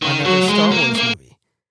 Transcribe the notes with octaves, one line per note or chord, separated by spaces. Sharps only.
D#3
F#3
G#3
A#3
A#3